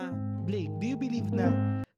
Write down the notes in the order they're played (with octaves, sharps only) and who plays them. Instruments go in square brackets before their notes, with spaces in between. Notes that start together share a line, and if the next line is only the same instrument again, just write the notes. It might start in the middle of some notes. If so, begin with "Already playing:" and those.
Already playing: [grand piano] C4
G#2
G#3
D#3
G#3
G#2
A#3
G#2 C4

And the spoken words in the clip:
Blake, do you believe na